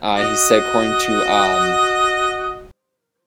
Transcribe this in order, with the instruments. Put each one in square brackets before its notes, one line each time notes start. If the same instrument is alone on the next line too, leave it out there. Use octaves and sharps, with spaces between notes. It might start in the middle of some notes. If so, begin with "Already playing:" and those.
[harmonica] F#4 D#5